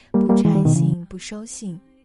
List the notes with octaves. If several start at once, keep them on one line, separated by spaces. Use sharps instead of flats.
G3 A#3
G3 A#3
E3 G#3
D#3 G3
B2 D#3
C#3 E3